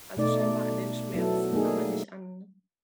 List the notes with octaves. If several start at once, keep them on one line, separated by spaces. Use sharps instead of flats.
B2 A3 D#4 D5
F#3 B3 E4 A4
A3 A#3 D4 D#4 G#4